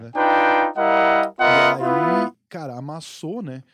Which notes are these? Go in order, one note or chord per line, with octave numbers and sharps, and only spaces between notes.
D4 D#4 F4 B4 G5
G3 E4 A#4 D#5 F5 F#5
B3 F4 A#4 D#5 E5 F#5
B3 E4 F4